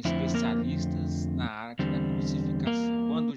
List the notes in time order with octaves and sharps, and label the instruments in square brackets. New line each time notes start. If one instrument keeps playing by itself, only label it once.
[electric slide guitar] F2 D3 F3 A3 C4 E4
A#3 A#4
E2 D3 G3 C4
A#3 A#4